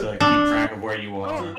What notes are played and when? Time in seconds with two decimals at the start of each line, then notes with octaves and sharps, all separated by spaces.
0.20 D4